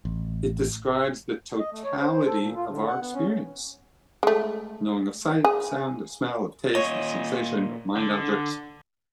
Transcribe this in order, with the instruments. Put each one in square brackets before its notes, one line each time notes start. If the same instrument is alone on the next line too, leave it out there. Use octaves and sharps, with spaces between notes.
[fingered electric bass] A1
[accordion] D#5
A3
C#5
C5
C5
A4
A#2
F4
D3
F#5
B3
C#4
[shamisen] G#3 A3
G#4
[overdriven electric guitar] A#2 D#5 [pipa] C#5
[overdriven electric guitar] D3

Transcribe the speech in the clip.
it describes the totality of our experience knowing of sight, sound, of smell, of taste, of sensation, of mind objects.